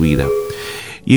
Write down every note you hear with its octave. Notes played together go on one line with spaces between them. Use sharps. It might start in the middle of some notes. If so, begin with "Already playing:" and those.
Already playing: B4
G#4